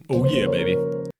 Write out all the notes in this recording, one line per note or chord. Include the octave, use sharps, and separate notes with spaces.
C#3 F3 A#3 C5
C5
C5
A#4 C#5
A#4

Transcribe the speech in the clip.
Oh yeah, baby.